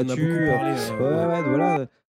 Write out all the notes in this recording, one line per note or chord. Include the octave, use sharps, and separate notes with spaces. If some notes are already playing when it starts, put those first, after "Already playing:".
B4
D#5
G5
E4
G#4
C5
F#4
A4
C5
D4
G4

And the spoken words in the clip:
a combattu. beaucoup parlé. euh, ouais. ouais, voilà.